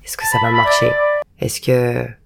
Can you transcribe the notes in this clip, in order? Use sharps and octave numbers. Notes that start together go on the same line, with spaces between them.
A5
B5
E5
B5
D5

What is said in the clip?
Est-ce que ça va marcher? Est-ce que